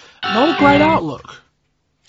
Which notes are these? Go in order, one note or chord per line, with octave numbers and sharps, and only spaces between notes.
G4 F#5 E6 F6 A6
A#1 C3 G3 C7